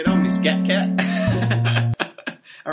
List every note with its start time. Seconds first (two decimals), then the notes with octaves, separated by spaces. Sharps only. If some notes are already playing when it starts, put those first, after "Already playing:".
0.07 F#3 A3 C4
1.27 A#2